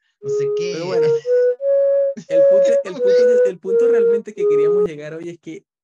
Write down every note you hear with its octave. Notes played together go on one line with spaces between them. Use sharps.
G#4
A#4
B4
C#5
C#5
B4
A#4
G#4